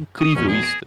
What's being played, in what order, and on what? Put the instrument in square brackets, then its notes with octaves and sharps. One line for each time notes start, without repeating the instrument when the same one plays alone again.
[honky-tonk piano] C#6 C#7 [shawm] D#6
[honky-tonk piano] F1 E2 B2 [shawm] C#4
[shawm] G#4
[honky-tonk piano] A#6 D7 E7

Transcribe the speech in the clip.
incrível isso, tá